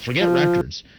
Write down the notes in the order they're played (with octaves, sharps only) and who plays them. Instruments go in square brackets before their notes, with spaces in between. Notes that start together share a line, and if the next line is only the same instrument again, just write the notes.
[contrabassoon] F3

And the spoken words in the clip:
Forget records.